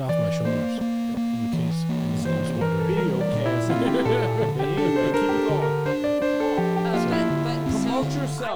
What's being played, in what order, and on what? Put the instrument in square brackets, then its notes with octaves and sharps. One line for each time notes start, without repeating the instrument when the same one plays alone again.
[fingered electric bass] E3 [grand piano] D5
[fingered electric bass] A#3 [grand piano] C5
[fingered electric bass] A#3
A#3
E3
A#3
[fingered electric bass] E3 [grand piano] C5
[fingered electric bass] E3 [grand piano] A#4
[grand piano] A4
[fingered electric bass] G3 [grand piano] A#4
[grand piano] D5
[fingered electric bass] A#2
[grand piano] E4
[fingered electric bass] C4 [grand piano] F4
[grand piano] G4
[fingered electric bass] A#2 [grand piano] A4
[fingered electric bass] D3 [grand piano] A4
[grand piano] G4
[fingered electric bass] D4 [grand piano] A4
[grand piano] C5
[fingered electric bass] D4 [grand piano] A#4
[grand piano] G4
A4
[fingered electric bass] D3
[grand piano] A#4
[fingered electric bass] D4 [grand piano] C5
[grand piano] D5
[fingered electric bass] D4 [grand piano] C5
[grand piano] A4
[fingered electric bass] F3 [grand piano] G4
[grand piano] G4
[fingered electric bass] A#3 [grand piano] F4
[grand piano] E4
[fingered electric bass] D3
C4
D3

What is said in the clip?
off my shoulders in case It's anyone gonna was be a wondering. video cast in a little while. But anyway, keep it going. Come on. Uh, So- but but Promote so I